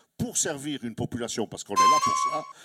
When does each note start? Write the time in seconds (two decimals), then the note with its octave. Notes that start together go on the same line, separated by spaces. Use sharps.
1.77 C6
2.02 C#6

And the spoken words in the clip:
pour servir une population, parce qu'on est là pour ça,